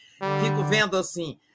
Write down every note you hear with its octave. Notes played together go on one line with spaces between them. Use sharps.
D3 G3